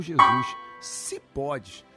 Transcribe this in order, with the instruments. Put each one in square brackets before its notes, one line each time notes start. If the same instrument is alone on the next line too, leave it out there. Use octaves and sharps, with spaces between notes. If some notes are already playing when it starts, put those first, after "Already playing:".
[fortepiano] G5 B5 C#6